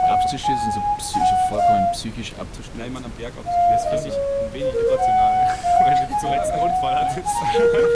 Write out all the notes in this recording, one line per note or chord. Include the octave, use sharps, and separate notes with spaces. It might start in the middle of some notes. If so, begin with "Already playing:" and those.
Already playing: F#5
G#5
G#5
F#5
D#5
F5
F5
F5
D#5
C#5
C5
A#4
C5
F#5
F5
F#5
G#5
F5
D#5
F5
F#5
G#5
A#5
G#5
A#4